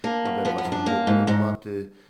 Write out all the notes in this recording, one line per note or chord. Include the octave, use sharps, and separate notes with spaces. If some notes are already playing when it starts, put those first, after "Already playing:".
A#3 D4
F#2
F3 B3
B3
F#2
D4
A#3
G#2
G#2 D#4